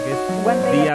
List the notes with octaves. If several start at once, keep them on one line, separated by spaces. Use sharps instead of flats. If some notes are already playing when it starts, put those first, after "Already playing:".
Already playing: D#4 C#5
F#4
F#3
C4
C#5